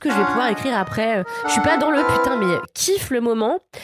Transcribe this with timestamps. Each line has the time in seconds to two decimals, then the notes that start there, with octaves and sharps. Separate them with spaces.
0.09 C#4 D4 F4 C#5 F5 F#5
0.39 D#5
1.25 A#4
1.44 D4 A4 F#5
1.96 C4 E4 B4 A5 F6
2.34 F4